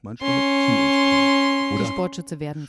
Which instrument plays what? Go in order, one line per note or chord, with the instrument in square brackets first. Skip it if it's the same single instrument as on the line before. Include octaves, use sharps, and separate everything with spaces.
[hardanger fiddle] C#4 C6